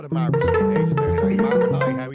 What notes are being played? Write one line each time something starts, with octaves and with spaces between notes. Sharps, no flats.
E3
C#3 A#4
B4
F2 A#4
A4
G3
E3 A#4
C#3
A4
F2
A#4
G3
A3 A#4
F#3 B4
A#4
C#3
C5
C4